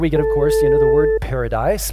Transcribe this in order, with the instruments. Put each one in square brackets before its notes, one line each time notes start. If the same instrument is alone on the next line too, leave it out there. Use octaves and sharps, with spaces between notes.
[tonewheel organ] A4